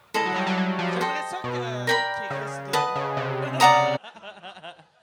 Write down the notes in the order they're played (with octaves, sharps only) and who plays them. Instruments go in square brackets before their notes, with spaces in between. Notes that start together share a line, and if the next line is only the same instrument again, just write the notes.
[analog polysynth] G#3 [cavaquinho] E4 A4 C5 D#5
[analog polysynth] F#3
G3
F#3
F#3
F3
[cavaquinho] A4 C5 D#5 G5
[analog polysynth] B2
[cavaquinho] A#4 D5 G5 B5
[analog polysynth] C#3
[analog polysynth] D3 [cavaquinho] B4 D#5 F#5 A5
[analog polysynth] C#3
C3
[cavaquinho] D5 F#5 A#5 D#6